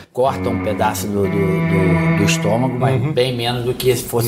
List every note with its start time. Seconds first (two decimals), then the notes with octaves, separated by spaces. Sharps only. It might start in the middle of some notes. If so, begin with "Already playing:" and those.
0.25 F#2
1.23 E3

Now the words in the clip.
Corta um pedaço do, do, do- do estômago, mas bem menos do que se fosse